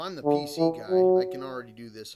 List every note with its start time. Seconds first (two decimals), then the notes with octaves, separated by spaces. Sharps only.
0.24 D3
0.58 E3
0.90 F#3